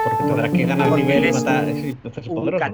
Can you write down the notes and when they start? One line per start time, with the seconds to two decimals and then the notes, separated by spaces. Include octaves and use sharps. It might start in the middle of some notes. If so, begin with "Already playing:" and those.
Already playing: A4
0.21 D3
0.52 F3
0.79 A4
0.84 D3 G#4
1.16 A#3
1.47 D3